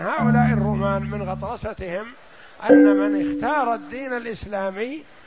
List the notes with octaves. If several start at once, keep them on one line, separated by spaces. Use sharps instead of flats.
D#2 D3 A3 F5
D4 B4 C#5